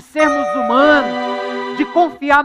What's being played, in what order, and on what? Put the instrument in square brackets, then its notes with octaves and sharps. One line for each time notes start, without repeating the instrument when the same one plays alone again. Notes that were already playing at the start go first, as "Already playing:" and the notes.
[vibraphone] D5 [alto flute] F#5 [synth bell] D#6 A#6
[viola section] B3 G4 B5